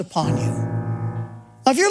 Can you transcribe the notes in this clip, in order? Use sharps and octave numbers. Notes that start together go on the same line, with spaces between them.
A1 A#2